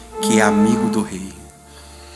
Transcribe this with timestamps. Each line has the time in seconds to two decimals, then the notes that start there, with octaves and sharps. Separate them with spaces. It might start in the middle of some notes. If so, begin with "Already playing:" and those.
0.14 G#3 A4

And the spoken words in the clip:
que é amigo do rei.